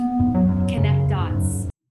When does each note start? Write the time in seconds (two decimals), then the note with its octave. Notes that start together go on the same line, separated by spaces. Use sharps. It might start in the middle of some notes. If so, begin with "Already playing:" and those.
Already playing: B3
0.19 E2 G#2
0.34 F#3
0.49 F#2
0.77 F#2 C#3
1.05 E2
1.20 G#2
1.34 F#2